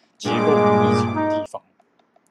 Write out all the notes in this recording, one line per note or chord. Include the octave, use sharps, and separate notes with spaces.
G2 A#2 G#3 D6
D#4